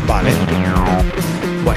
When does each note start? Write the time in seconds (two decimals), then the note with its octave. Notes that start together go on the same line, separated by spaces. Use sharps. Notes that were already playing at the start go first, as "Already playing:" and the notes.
0.25 C3
0.32 E2
0.40 F#2
0.47 E2
0.55 F#2